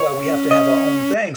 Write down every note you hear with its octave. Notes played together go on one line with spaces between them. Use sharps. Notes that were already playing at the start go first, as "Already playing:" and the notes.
Already playing: C#5
C#4
D#5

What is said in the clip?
why we have to have our own thing.